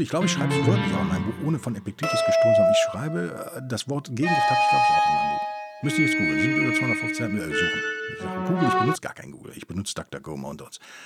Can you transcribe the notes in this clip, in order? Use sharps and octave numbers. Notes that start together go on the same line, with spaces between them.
F3
C#3
A4
A#2
G3
F#2
E5
D#5 G#5
D#4 C#7
A4 F#6
F#3
F#4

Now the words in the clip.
Ich glaube, ich schreibe es wörtlich auch in meinem Buch, ohne von Epictetus gestohlen zu haben. Ich schreibe, äh, das Wort Gegengift habe ich, glaube ich, auch in meinem Buch. Müsste ich jetzt googeln, sind über 250 Seiten, äh, suchen. Ich sage Google, ich benutze gar kein Google, ich benutze DuckDuckGo Mountains.